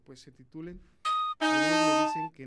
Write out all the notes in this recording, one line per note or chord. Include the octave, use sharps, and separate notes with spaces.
D#6
D#4 G#5
A5